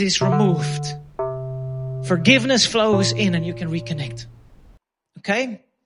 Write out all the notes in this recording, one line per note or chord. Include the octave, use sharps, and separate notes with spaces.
C3
D3
C3
A#2